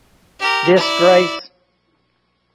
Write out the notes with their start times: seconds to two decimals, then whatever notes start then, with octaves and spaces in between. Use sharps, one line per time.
0.39 G4 A#4
0.76 E4 D5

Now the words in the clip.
Disgrace.